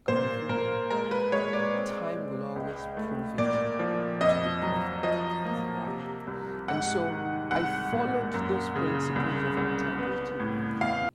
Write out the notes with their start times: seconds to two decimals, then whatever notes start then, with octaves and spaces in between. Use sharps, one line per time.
0.08 A#2 C5
0.49 A#2 A#4
0.91 G#3 A#4
1.11 B4
1.32 G#3 C#5
1.53 D5
1.74 C4
2.15 G#3
2.56 C#2
2.97 A3
3.38 A#2 D5
3.79 F3
4.21 F2 D#5
4.62 F#3
5.03 F3 D#5
5.45 A#3
5.86 C3
6.27 C2
6.68 G#2 F#5
7.10 D#3
7.51 C2 F#5
7.92 A#2
8.34 F#2
8.75 C#3
9.16 C2
9.57 C2
9.99 B3
10.40 A2
10.81 E2 F5